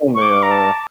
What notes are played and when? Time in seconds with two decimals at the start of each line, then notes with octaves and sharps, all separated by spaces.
0.15 C#6
0.22 D6
0.42 A#5
0.51 A5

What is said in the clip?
mais euh,